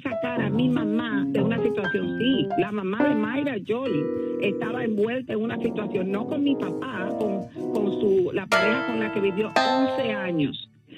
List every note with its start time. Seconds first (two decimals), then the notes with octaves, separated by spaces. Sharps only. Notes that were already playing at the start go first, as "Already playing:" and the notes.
0.11 E5
0.36 F#1
0.55 D#2
0.76 D#4
1.11 C#3
1.38 F1
1.58 G#4
1.84 G6
2.03 F2
2.33 G3
2.50 F5
3.00 D4
3.86 B3 D4 E4 F#4 A#4 B4
5.47 E2 D3 F3 F#3 A#3
6.07 D3 F#3 G#3 B3 C4
6.46 B2 D#3 C4 D#4 G#4 A#4
6.96 A#3 C4 E4 A#4 D5 D#5
7.57 C3 B3 D#4 F4 F#4
8.52 E4 A4 A#4 D5 E5 F5
9.56 C4 D#5 E5 A5